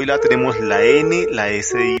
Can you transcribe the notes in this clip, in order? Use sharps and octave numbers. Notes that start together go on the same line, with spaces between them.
A4
A#4
A4
A#4
A4
F#4